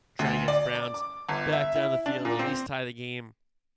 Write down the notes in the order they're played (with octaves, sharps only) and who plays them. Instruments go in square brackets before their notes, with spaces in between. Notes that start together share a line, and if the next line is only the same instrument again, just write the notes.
[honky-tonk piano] D2
D5
D6
D6
G1
E5
E4
D4
A#2
C4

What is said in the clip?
trying to get his Browns back down the field, at least tie the game.